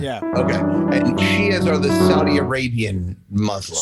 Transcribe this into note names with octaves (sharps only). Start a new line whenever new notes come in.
E4
F#2 E3 G3 F#4
E4
D4
F#2 E3 G3 E4
D4
E4
G2 F#3
G2 F#3
E4
F#2 D3 G3 F#4
G4
F#4